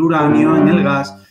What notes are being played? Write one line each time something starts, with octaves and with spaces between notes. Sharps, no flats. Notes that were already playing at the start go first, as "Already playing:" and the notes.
D3
A#2
B2
F#2
G2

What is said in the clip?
uranio, en el gas